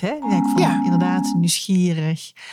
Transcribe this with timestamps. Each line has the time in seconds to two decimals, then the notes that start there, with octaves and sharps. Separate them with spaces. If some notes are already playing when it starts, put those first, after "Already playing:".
0.22 G#3 B3 C#4 G#5 A#5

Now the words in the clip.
Hè? Ja, ik vond Ja. inderdaad nieuwsgierig,